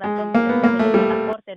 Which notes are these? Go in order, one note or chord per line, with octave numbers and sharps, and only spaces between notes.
G#3
A#3
B3
A#3
A3
G3